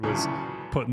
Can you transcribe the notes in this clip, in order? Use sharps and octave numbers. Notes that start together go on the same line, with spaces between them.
D2 A#2 C#3 E3 F#3